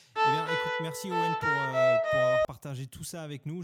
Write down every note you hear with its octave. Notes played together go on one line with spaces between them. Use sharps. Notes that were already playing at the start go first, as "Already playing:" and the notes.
A4
B4
A4
A#4
E5
D#5